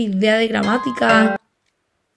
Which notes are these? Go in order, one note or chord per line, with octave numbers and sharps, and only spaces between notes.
G#4 C6
G3 A3 F5